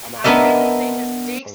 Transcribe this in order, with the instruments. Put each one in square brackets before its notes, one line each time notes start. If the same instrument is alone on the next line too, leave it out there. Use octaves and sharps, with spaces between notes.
[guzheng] B3 D4 A#4 D#5 E5